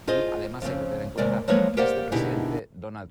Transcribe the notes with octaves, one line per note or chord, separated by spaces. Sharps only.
F4 G#4 C5 D#5
F2 C#3 C4
D#2 C3 G#3 A#4 D5
F3 F#3 G#3 A#3 B4 C#5
G4 A#4 C5 D5 F5 F#5
B2 D3 D#4 E4 G4 G#4